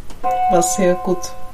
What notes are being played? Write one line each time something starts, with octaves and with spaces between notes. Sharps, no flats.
C5 F#5